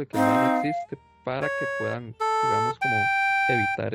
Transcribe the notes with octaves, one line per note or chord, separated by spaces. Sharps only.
C4 D#4 F5
C#5
A4
G5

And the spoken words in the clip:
de que el mal no existe para que puedan, digamos, como evitar